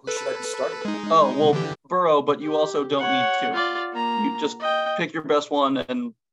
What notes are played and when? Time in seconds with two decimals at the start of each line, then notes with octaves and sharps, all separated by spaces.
0.07 A4 B4
0.85 G#3 D#4
1.53 D3 E3 G4
2.41 G4
2.98 C#5 F#5
3.53 F4 D5
3.93 A#3 A#5
4.60 D#5 G5